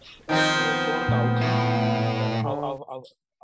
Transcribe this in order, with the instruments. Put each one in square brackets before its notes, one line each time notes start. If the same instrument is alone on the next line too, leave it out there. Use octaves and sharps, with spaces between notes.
[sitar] D#3 F3 C4 [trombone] D#4
[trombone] B3
[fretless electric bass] A#2 A3
[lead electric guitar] A2
[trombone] D3